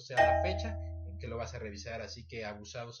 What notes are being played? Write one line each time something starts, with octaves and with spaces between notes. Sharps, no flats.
E2 D#5 E5 G5 A#6